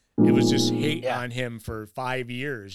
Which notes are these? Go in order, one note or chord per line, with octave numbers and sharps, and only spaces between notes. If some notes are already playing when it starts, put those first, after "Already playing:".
A#2 F3 G#3 B3 D#4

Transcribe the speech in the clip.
it was just hate Yeah. on him for five years.